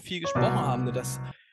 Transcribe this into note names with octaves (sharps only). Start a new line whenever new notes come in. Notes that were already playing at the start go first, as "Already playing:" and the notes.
C#5
C2 B2 F#3 D5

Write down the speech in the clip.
viel gesprochen haben, ne? dass